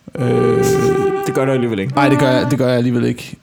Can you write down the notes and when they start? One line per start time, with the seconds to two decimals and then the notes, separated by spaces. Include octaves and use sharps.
0.20 G4
1.96 D4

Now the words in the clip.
Øh, Det gør du alligevel ikke. nej, det gør, jeg, det gør jeg alligevel ikke.